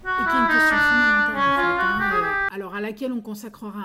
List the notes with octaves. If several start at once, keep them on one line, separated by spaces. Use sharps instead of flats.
F#4
E4
D#4
D4
C#4
F4
F#4
G4
G#4
G4